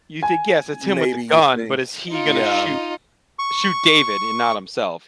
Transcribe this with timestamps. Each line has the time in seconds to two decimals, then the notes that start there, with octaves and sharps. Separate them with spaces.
0.23 G#5
2.10 D#4 F4
3.39 C#6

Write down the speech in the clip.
you think yes, it's him with Maybe the you gun, but is he gonna yeah. shoot shoot David and not himself?